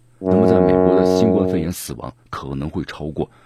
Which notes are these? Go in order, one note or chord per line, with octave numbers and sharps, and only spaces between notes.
F#2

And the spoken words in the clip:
那么在美国的新冠肺炎死亡可能会超过